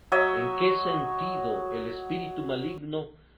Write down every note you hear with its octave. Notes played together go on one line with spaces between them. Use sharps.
F#3 C#5 D#5 E5